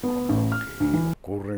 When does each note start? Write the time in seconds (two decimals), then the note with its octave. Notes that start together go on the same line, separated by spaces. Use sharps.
0.03 B3
0.29 A1
0.52 F6
0.80 D2
0.94 E3